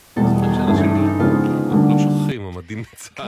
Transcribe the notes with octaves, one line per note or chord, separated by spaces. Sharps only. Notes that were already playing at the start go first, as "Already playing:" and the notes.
E2 B2 G3 A4
G#4
G2 E3 A3 C#4 E4 G#4
D#4
D4
D#4
F2 C#3 F3 G#3 B3 F4
D3 G3 A#3 D4